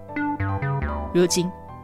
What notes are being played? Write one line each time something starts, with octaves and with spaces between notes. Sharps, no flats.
D4
G2
C#3
D2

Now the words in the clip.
如今，